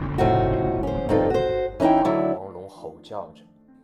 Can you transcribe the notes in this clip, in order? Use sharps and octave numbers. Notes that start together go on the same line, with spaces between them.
A2 F3 D#4 F#4
C#4 C5
G2 D3 C4 D#4 F4 A4
F#4 C5
E3 C#4 D#4 E4 G5
D3 F#3 D4 E4